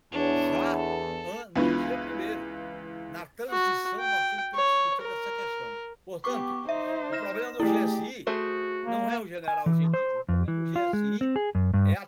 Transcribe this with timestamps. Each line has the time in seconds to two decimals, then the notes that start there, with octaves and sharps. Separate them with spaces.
0.12 E2 D4 C#5
0.76 A4
1.56 C#2 E3 B3 D4 F4 B4
3.49 F#4
4.00 G5
4.55 C#5
5.02 A#4
6.24 B3 G4 C#6 D6
6.69 D#4 C5 E5
7.13 F6 A#6 E7
7.60 A3 E4 G4 G#4
8.27 A3 F#4 G#4 C5
8.85 A#3
9.48 G#5
9.66 E3
9.94 C5
10.29 F2
10.48 E3
10.76 F4
10.93 G#3
11.21 C4
11.36 G#4
11.55 F#2
11.74 G2